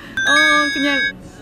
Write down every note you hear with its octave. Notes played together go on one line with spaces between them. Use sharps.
G6
G#6
C#7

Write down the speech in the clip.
어 그냥